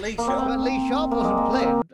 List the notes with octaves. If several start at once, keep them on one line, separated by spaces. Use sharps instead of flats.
A#3
C4
A#3
G#3
A#3
C4
A#3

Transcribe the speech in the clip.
Lee Sharpe. But. Lee Sharpe wasn't playing.